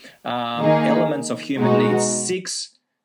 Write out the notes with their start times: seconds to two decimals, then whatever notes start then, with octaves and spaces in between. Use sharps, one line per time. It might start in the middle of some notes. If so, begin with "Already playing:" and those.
0.59 D#3 A#3 D#4 G#4
1.58 B2 G#3 D#4 F#4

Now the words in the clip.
um, elements of human needs, six